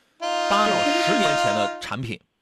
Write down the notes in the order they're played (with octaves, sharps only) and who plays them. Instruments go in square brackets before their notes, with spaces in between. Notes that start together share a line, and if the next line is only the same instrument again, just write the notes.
[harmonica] D#4 F4